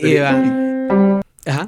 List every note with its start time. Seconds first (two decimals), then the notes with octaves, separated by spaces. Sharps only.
0.29 C4
0.90 G3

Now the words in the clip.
te- Y, van- y- Ajá.